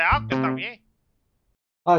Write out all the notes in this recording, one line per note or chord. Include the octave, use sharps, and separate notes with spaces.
A2
C3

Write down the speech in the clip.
hâte que t'en reviens. Ah,